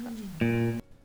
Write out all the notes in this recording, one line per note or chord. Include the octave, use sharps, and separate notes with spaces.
A#2